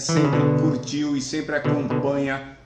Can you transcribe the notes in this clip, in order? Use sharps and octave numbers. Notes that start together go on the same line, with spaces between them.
E3
D3
C#3
B2 D3
B2 D3
B2 D3